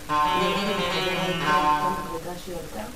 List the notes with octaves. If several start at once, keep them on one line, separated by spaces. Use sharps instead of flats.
D3
F#3
G3
G3
F#3
F3
F#3
E3
C#3
D3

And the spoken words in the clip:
היא יורדת בחזרה לפה עם אותה מדרגה שהיא?